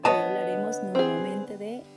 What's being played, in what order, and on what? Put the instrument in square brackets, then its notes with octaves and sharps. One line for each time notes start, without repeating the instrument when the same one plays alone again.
[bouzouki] B3 [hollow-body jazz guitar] C#5 D#5 A5
[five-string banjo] C4 G#4